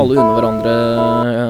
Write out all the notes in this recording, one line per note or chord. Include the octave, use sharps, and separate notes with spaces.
E4 A4 E5
E4 A4 E5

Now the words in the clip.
Alle unner hverandre